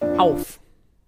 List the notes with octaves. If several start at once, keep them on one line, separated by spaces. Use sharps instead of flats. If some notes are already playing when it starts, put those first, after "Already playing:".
F2 D4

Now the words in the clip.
auf.